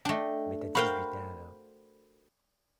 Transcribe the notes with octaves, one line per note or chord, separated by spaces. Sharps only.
A3 D4 D#5 G5
F#4 A#4 C5 F5 G5 B5